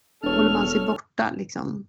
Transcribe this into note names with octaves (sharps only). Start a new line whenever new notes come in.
E1 D4 A4 C#5 F6